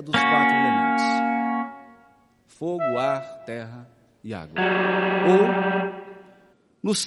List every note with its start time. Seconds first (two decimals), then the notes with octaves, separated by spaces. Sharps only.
0.14 A#3 C#4 F#4
2.81 E5
4.58 F#3 G3